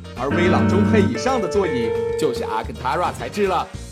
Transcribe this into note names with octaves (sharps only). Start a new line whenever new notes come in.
G2 F#3 A3 D#4 D5
A4 D5
A4 A#4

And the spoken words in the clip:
而威朗中配以上的座椅就是 Alcantara 材质了，